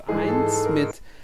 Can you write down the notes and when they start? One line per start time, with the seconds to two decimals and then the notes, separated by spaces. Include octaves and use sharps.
0.09 G#2 E3 G#3 G#4
0.28 A4
0.46 A4
0.65 A#4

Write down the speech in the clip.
1, mit